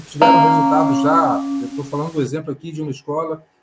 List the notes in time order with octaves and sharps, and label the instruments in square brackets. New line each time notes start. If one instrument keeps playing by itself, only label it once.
[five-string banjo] A#3 [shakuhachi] C#4